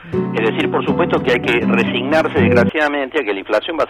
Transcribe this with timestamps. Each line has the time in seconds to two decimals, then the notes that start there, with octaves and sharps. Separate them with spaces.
0.12 C3 F#3 A3 D4 F#4
0.37 F#4
0.62 F#4
0.87 E2 D3 F#3 A3 C4 A4
1.17 E4
1.25 F#4
1.44 D4
1.61 B2 G3 C4 E4
1.82 E4
1.86 D4
2.11 E4
2.36 G2 E3 G3 B3 D4 E4
2.52 F#4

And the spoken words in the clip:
es decir, por supuesto que hay que resignarse desgraciadamente a que la inflación va a